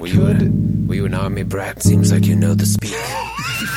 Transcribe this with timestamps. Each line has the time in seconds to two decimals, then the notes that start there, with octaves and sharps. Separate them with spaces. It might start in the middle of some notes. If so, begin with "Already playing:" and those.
0.13 A#1 G#2 D#3 G3
1.85 G#2 F3 G#3 D4